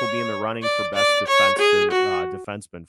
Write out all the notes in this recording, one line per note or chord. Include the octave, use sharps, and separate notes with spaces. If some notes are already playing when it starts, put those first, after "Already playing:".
Already playing: C#5
D5
D5
C#5
G#4
F#4